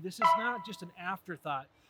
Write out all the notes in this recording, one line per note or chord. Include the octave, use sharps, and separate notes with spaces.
E5 B5